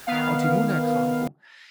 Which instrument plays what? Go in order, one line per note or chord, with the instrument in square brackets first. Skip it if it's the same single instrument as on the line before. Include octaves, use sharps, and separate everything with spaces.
[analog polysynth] D#3 B3 F5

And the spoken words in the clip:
Autoimmunerkrankung.